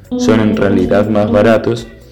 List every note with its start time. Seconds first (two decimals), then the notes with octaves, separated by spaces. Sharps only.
0.12 B3
0.40 A3
0.70 A#3
1.27 A#3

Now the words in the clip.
son en realidad más baratos,